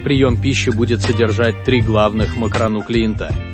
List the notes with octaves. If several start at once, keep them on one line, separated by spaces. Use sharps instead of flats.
E2
G2
A2
E2
A2
G2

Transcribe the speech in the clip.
прием пищи будет содержать три главных макронуклеинта.